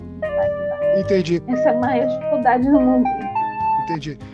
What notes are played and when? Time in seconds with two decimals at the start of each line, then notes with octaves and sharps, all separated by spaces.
0.22 D#5
0.29 D5
1.53 D#5
2.74 D#5
3.05 G5
3.35 A5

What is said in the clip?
Vai que vai. Entendi. Essa é a maior dificuldade no momento. Entendi.